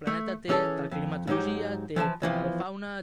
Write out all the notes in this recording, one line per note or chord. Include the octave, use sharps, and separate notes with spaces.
A3
E3 C#4 G#4 A4
F2
G#2 F#3 D#4 G4
E3 F3 F5 A5
E2 E3 F3